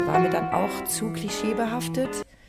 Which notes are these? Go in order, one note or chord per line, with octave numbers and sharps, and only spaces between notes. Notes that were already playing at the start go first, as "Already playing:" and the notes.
Already playing: F4
E3 F#4
G3 C4 E4
E3
G#3 B3 D4
E3
G#3 B3 D4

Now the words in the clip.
War mir dann auch zu klischeebehaftet,